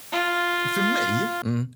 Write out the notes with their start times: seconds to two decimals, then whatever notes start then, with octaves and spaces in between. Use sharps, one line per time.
0.12 F4